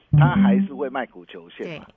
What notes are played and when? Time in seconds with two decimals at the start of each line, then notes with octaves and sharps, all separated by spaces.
0.13 D3
0.24 B3
0.36 G3